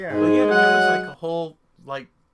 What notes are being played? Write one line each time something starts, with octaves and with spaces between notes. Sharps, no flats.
G#2 G#3 D#5
F#3 F#5